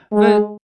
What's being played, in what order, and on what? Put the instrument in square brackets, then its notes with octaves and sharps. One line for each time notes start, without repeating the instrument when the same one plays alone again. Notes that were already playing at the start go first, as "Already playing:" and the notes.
[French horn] G#3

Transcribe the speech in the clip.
w